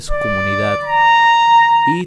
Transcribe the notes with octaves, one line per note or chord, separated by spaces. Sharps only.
D5
A#5